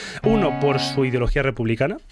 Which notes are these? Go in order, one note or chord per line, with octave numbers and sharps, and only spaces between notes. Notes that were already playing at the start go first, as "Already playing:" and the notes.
C#3 B3 C#4 D#5 F#5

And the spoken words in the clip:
Uno, por su ideología republicana.